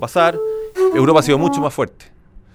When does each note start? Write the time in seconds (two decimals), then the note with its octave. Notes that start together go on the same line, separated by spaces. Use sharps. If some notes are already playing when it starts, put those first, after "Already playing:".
0.16 F#4
0.32 A4
0.76 F#4
0.92 E4
1.07 D#4
1.22 B3
1.37 C#4